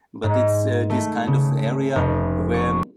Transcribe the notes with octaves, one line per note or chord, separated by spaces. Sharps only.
G#2
A3
C#3
F1
C#6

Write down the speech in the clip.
But it's uh, this kind of area where